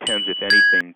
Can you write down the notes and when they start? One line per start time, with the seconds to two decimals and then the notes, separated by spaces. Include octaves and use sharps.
0.07 F#7
0.50 G#6